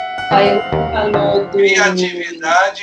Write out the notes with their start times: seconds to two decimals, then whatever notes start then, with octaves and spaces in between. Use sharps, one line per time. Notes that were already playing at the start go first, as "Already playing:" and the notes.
Already playing: E5 F#5
0.18 F#5
0.31 E3 G#3 C4
0.46 F5
0.73 D#2
1.14 D3 F3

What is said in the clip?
aí você falou do... Criatividade,